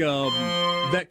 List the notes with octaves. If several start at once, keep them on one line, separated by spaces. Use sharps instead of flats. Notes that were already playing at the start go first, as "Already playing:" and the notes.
F3 C6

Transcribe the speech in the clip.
um, that